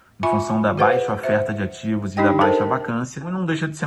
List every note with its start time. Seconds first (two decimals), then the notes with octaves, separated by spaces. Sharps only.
0.23 F4 E5 G#5 B5 C#6
0.77 F#4 G#4 B4 C5 F#5
1.23 C5 E5
2.17 D4 D#4 G4 D#5 G5
2.41 A4 A#4 C5 A5